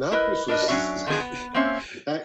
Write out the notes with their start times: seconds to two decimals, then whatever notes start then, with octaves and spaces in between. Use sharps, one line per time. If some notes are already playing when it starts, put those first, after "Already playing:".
0.12 E4 A#4 B4 D#5
0.48 D4 A#4 B4 D#5
0.68 F#3 C#4 D4 F#4 E5
1.06 D3 D#3 F3 B3 G#4
1.20 B3
1.54 A#3 C4 C#4 C5 E5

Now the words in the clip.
ne yapıyorsunuz siz? ya